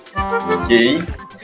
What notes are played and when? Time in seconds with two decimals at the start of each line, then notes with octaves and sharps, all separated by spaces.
0.15 G3 D5
0.32 A#4
0.40 F2
0.49 A4
0.59 F4
0.65 G3